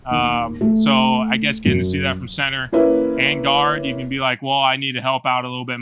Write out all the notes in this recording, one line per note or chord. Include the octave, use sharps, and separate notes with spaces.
D#2
A3
F#2
E3 A#3 C#4 E4 B4 E5